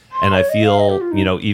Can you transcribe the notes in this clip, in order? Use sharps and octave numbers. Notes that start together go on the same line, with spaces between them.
C6
C#5
D#5
F5
D#5
G4
F4
D#4